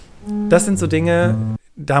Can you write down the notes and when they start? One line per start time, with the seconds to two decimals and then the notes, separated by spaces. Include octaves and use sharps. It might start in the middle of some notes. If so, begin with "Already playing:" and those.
0.23 G#3
0.72 G2
1.21 A2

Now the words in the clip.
Das sind so Dinge, da